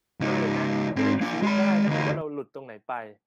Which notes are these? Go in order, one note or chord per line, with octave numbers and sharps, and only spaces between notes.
C#2 D#4
G#2 C4
A#3 D4
G#3 B5
D2 D#4